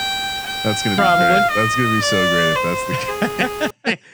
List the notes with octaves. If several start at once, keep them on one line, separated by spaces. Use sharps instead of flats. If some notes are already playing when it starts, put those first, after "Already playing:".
Already playing: G5
G5
F5
D#5
D5
C5
G#4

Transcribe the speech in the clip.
That's gonna Probably. be great. That's gonna be so great if that's the case.